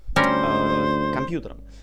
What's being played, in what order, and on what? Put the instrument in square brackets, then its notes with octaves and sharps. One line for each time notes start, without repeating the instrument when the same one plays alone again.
[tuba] D2 [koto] G3 C#4 A#4 [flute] C5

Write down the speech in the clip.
э, компьютерам.